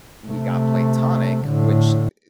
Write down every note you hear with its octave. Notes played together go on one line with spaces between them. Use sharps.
C3 A3
A2 D3